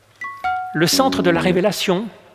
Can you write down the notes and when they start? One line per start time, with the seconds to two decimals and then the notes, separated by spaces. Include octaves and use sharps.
0.21 C#6 B6
0.44 F#5 F6
0.92 F#2
1.35 E2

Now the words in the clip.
le centre de la révélation,